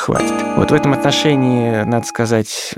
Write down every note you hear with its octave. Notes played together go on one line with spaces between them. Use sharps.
G#2 A#3 D4 E4 G#5 D#6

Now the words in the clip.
хватит. Вот в этом отношении, надо сказать,